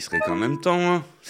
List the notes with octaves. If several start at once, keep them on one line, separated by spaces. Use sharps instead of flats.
A5
D#5
E4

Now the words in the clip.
serait quand même temps. hein.